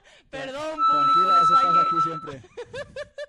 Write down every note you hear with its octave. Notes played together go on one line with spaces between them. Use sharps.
E6